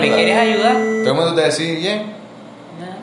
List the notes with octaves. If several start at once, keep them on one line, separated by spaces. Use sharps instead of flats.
A3 A4 B6